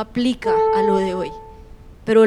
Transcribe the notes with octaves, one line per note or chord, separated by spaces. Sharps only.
A4